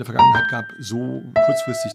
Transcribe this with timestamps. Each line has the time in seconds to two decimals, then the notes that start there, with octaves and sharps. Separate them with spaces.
0.19 A#5
0.35 G6
1.36 E5